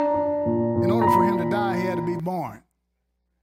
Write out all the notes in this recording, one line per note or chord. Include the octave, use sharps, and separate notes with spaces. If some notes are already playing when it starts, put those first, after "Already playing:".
Already playing: D4 A#5
D4
A#2
A#2
A#5
A#2 B5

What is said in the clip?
In order for him to die, he had to be born.